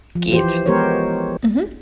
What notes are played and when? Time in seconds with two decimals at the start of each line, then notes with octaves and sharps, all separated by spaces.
0.15 F3
0.31 E3 G4 C5
0.66 G#3 B3 G4 A#4 C5 C#5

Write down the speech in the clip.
geht. Mhm,